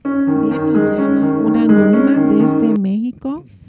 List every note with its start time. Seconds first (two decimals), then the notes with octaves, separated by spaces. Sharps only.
0.05 C#4
0.27 D#3
0.51 D#3
0.75 G#3
0.98 C#4
1.22 D#3
1.45 D#3
1.69 G#3
1.93 C#4
2.16 D#3
2.40 D#3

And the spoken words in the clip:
Bien, nos llama una anónima desde México.